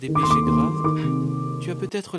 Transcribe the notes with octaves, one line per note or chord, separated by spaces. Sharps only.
D#3
D6
C6
D#2 D6
D#2
D#2
D#3 D6
C3
C3